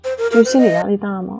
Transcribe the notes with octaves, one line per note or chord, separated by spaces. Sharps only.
C5
A#4
A#4
C5
D#5